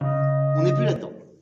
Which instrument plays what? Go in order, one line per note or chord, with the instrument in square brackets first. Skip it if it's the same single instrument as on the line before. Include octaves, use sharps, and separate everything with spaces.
[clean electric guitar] C#3 [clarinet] D#5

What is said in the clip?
On n'est plus là-dedans.